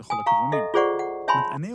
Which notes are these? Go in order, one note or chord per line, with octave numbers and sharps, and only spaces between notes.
G#5 D#6
F5 A#5 C#6
A4 D#5 E5
F4 G#4 C5 D5 F#5 C#6
F#5
C#5 E5 G#5 A5 B5 C6